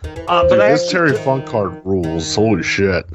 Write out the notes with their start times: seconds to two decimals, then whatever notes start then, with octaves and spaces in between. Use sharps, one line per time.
0.04 D#3
0.16 E3
0.28 F3
1.09 E3
1.15 D#3
2.03 D#3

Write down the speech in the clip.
but I this actually Terry ju- Funk card rules. Holy shit.